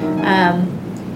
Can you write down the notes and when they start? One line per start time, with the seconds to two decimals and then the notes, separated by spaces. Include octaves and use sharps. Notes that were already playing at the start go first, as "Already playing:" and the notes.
Already playing: F#2 D#3
0.17 G#5